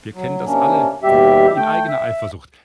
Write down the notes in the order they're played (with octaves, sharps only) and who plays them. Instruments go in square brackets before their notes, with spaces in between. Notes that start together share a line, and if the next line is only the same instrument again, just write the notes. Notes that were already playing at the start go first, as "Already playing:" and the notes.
[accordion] F#3
C3 A#3 C#4 D4
D#2 B2 G3 G4 E5
A3 G5
E5